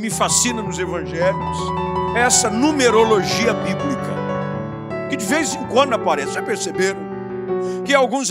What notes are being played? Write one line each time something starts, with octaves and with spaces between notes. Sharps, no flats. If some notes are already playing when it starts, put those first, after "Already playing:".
Already playing: G3
E2 G5
C#6
E2 B5
F#3 A5
E2
F#3
D3
E2 B5
B5
E2 A5
B5
F#3 C#6
B5
F#3 A5
C#6
B2 B5
A5
F#3
G5
B2 F#5
B2
B2
F#3 B5
A5
D3 G5
F#5
G2
C#5
D3 D5
D3 D5
G2 C#5
D3
G3 B4
C#5
D3
C#5
A2
A2
F#3 E5
F#3
F#3 G5
G5
F#3
A5
A2 A5
C#5
F#3
A4
G3 G4
A4
B2
G4
B2 G4
G3
B2 G4
G3
B2
B2
F#3 F#4
F#3
F#3